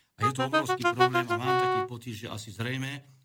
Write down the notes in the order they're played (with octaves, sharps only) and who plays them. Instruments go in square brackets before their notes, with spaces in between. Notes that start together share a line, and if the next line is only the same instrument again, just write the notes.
[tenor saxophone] G#4
C4
D#4
F#4
F4
F#4
F4
F4
F#4